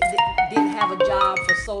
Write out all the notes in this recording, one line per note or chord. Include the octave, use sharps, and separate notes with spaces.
F5
A#5
F#5
D4
C#6
C5
D#6
C#7
A#6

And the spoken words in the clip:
they didn't have a job for so